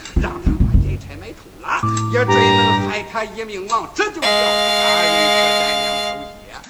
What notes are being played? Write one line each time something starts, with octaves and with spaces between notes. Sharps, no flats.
F4
D#4
A#2
F#1
A2 D6
G2 G4 A#5
G#3 F5